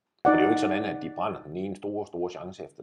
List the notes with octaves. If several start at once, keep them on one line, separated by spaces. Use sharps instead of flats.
D#4 D5 F#5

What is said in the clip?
For det er jo ikke sådan, at de brænder den ene store, store chance efter